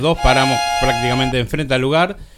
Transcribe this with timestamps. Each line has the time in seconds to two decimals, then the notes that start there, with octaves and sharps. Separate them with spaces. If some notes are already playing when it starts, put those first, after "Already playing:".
0.18 F5 G#5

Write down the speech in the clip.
dos paramos prácticamente enfrente al lugar,